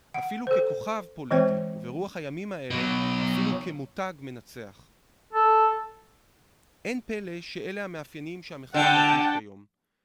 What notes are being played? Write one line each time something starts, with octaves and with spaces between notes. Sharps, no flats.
F#5
A4 C5
E3 G#3 C4 C5 C#5 G5
B2 F#3
A4
D3 F#5 G5 A5